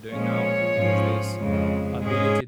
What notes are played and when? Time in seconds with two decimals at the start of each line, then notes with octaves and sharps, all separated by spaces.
0.11 A#2 F3 G#3 C#4 C#5
0.74 G#2 F3 C#4
1.38 F2 C#3 G#3
2.01 G#2 G#3 C#4 G#4